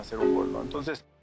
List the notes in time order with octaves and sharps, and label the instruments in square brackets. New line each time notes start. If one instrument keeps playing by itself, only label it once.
[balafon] C#4 F#4 G#4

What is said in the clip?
hacer un gol, ¿no? Entonces